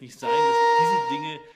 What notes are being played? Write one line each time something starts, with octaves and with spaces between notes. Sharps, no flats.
A#4